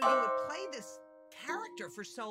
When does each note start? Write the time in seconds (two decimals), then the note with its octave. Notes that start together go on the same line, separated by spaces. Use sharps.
0.02 D#4 C5 E5 G5 C6 D6
1.49 F4